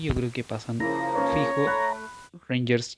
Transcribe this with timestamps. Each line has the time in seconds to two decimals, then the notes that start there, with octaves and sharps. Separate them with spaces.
0.80 C#3 F3 A#3 E4 A#5
1.15 C#4 B4 C#5
1.67 A3 B5 F#6